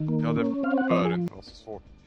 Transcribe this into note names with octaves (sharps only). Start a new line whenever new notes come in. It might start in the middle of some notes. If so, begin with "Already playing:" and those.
Already playing: D#3
A#3
C#4
C4 F5
F#5
F3 D#5
G#4